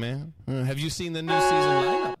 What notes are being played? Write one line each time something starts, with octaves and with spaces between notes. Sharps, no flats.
F#3 F#4 C#5 G#5